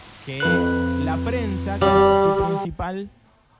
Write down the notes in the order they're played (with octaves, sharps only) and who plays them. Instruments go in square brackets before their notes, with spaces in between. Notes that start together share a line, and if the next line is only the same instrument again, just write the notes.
[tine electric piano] F2 B4 F#6
[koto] G3